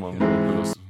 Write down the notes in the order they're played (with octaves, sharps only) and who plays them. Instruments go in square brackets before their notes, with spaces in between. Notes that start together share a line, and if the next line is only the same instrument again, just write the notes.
[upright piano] G#2 E3 G#3 C4 E4